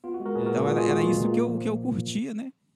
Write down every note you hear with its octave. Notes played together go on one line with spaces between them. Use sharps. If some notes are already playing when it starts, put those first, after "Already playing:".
B3 F4
F#4
G#3
F#4 A#4
A#2 G#4 B4
F#4 A#4
A#2
F4 G#4
B3 F#4
F4 G#4
G#3
F#4
A#2 F4
A#2
A#3
F3